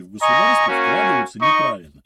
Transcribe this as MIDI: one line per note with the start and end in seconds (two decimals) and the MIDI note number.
0.21 0.67 75
0.21 0.67 80
0.21 0.67 82
0.21 0.67 85
0.68 1.23 58
0.68 1.23 61
0.68 1.23 66
0.68 1.23 80
1.41 1.68 63
1.41 1.68 75
1.41 1.68 85